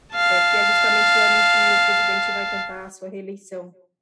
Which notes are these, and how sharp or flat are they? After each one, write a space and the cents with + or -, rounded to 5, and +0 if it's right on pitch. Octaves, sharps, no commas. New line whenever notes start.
F5 -5 A5 +0